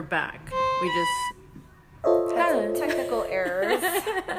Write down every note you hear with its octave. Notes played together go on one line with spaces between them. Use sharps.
C5
B5
F4 A4 C5 C#5 D#5 E5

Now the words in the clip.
back. We just Had some technical errors.